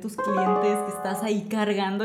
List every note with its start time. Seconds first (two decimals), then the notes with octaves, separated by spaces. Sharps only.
0.18 C5
0.28 C#5
0.37 F#5
0.46 G#4
0.55 D5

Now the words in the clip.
tus clientes que estás ahí cargando?